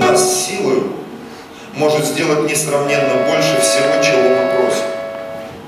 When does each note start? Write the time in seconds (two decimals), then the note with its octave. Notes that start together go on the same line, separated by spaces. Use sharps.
0.01 F#4
2.87 C#5 E5